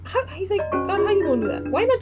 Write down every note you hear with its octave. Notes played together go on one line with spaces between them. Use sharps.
D5 D#5 A#5 C6
C#4 F#4 C5 G#5 C#6
F4 G#4 D5
E4 F4 D5
D4 B4
D4